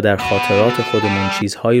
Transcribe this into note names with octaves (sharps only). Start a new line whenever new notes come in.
B3 F#4
A4
G3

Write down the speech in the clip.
در خاطرات خودمون چیزهایی